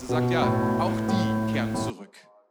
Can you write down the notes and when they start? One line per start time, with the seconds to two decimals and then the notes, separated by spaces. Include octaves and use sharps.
0.09 B2
0.42 A2
1.08 A2
1.74 A2